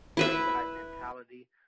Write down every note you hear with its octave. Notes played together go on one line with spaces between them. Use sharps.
E4 B4 E5